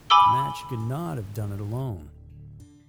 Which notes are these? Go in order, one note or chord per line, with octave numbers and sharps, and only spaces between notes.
G#5 B5 D6 E6 G7